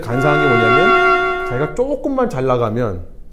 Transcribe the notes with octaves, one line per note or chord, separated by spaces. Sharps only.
F#4 F5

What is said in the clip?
간사한 게 뭐냐면 자기가 조금만 잘 나가면